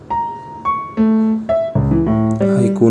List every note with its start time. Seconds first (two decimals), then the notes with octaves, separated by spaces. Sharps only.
0.10 A#5
0.65 C#6
0.97 A3
1.49 E5
1.75 C#2
1.91 E3
2.07 A2
2.40 G3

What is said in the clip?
Haiku